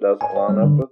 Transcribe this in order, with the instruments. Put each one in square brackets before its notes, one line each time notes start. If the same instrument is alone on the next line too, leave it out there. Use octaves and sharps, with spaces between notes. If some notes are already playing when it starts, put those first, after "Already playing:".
[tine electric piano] G#5
C#5
G3
D3